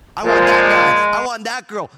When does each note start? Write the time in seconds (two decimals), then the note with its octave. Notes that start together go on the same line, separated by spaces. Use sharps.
0.24 A#2 F3 G#3